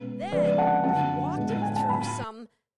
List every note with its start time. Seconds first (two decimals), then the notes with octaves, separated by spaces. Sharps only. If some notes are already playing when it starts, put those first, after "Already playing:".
Already playing: B2 G#3 C#4 B4
0.32 C#3 F3 G#3 B3 B4 D5
0.58 F#5 A5
0.84 F#2 D3 F#3 F#5 A5
1.37 A2 G#3 B3
1.62 G#5
1.76 A5
1.89 A2 F#3 B3 G#5 B5